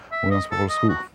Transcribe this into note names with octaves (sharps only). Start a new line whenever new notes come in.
E5
D#5
A4
D#5
F#4